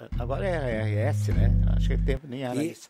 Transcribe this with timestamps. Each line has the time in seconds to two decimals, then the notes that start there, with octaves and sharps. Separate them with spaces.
0.12 E1 B2
0.72 G#2
1.31 G1 E3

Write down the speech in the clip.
agora é RS, né? Acho que tempo nem era e, isso.